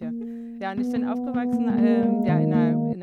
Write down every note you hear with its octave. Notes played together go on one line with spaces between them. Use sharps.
A#3
B3
B3
B3
A#3
G#3
A#3
G#3
D#3
A#3